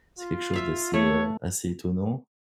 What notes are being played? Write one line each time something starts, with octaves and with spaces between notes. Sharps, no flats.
F4
E5 F5
A3 C#5